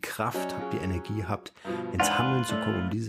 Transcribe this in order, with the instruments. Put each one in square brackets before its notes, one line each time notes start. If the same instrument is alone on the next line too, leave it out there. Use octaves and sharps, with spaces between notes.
[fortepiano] F#3 C#4 [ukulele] D5 D#5
[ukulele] F4 F#4 G#4
[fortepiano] G2 B2 F3
[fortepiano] E2 G#2 D4 [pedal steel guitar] F4 B4 [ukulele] F#5
[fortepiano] A2 A3 [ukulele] D5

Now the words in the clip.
Kraft habt, die Energie habt, ins Handeln zu kommen, um dieses